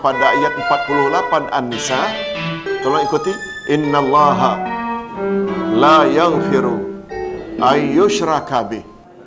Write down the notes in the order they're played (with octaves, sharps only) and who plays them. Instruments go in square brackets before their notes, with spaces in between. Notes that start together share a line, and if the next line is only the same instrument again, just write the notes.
[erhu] B4
F5
B4
[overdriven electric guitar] D3
A3
D5
E3
[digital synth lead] G4
G#5
D#6
A6
A#4
F#3
A#3
[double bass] G3
F#3 E4
E3 G3
[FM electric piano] G#1 F#4 A4 G5 A#6
E4
A#3 B3 C#4 E4 G4
F5 C6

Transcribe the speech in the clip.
pada ayat 48 An-Nisa. Tolong ikuti. Inna allaha la yaghfiru ayyushraka bih.